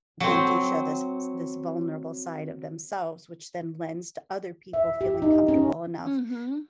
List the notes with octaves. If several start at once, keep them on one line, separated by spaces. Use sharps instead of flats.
F#3 C4
E5
G4
D#4
C#4